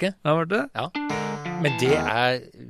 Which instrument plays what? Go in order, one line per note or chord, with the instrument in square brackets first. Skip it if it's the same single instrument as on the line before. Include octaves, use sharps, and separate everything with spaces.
[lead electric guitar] D4
[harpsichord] D3 [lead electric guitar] G#3 A#4
[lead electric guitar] F3
E3 A5
[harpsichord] E2 D#3 [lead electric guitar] A2 E3